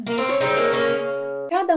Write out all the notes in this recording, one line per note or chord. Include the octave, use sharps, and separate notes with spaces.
A#3
C4
C#4
C#3 G3 C4 D#4
A#3 C#4
A#3 C#4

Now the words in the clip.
de cada